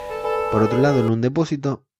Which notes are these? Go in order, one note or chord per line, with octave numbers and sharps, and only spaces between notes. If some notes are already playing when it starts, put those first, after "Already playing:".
Already playing: B4 D5 G#5 B5
A4
A4 B4 D5 G#5 B5
G#4 B4 D5 G#5 B5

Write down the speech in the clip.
Por otro lado, en un depósito